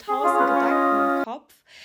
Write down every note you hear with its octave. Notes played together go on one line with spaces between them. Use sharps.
G#4
C#4 F4 G#4
C#5
B4
C#5
D#5